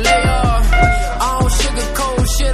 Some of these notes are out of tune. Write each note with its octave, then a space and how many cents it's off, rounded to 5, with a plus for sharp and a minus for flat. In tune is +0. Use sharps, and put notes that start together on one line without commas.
F5 -5
F5 +30